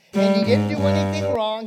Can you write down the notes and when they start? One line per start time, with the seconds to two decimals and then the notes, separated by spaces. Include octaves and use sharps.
0.15 G3
0.47 G#2
0.79 G2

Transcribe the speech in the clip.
and he didn't do anything wrong.